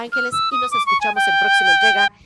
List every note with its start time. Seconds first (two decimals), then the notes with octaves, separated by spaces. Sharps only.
0.12 F6
0.32 E6
0.52 D#6
0.71 D6
0.86 C#6
1.01 G#5
1.15 G5